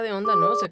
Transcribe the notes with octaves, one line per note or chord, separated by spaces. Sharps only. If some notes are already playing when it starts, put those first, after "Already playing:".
G#4 D6
D5